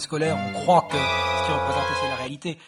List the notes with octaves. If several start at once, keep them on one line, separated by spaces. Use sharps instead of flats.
G2 F5
F2 C#4 B4 E5 D6 D#6
C5 G#5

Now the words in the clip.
scolaires, on croit que ce qui est représenté c'est la réalité.